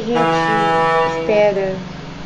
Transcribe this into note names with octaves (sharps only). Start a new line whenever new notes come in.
E3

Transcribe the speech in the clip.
gente espera